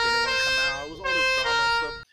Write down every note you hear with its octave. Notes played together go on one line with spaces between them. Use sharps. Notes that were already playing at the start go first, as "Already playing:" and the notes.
Already playing: A#4
C5
C5
A#4